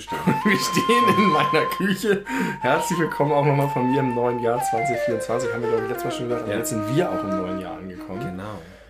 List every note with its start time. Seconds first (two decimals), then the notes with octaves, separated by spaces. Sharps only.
0.09 A#5
0.25 A5
0.42 C6
2.26 A#5
2.60 A5
2.77 A#5
2.93 C6
3.10 A#5
3.27 A5
4.55 A5
4.61 G5
4.78 F5
4.94 D5
5.11 C5
5.28 C5
5.45 A#4
5.62 A4
5.78 G4
5.95 F4
6.12 D#4
6.29 D#4
6.45 D#4
7.95 D#4
8.12 F4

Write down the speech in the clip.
stehen. Wir stehen in meiner Küche. Herzlich willkommen auch nochmal von mir im neuen Jahr 2024. Haben wir, glaube ich, letztes Mal schon gesagt, aber Ja. jetzt sind wir auch im neuen Jahr angekommen. Genau.